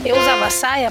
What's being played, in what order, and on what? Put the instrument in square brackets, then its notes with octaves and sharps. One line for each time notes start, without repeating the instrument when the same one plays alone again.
[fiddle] F4 [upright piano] C5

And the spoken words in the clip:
eu usava saia